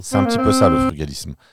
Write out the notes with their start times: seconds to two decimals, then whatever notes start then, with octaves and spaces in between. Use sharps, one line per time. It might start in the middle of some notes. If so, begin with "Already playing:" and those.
0.13 C4
0.25 A#3
0.38 C4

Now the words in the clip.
C'est un petit peu ça le frugalisme.